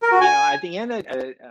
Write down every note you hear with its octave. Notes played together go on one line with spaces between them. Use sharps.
A#4
F#4
G#5